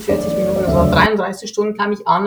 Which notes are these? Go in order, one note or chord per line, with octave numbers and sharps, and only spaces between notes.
F#2 E3 A3 C#4 D5
D5
E1 D2 C#3 F#3 E5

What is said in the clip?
40 Minuten, also 33 Stunden kam ich an.